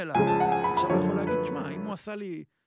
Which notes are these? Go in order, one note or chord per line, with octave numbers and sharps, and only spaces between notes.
C#2 C#3 F3 G#3 G#5
A5
F#5
G#5
B5
B5
F#2 D3 F3 C#5
B4